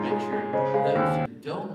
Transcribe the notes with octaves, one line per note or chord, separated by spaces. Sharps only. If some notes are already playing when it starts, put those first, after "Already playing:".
Already playing: G#2 F4 C#5
G#3
G#3
C#3 C5 D#5
G#3 F5
C5 D#5
D#2